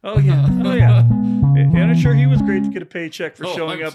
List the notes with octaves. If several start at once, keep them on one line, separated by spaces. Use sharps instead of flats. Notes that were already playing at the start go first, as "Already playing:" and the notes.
C#3
F#3 B3
A#2
G#3 B3
C#3
E3 B3
C#3
G#3 C#4